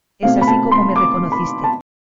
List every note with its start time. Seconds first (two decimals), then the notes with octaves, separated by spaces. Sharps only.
0.23 B2 A3 C4 F5
0.41 B5
0.47 A5
0.71 C6
0.96 D6
1.32 B5
1.64 A5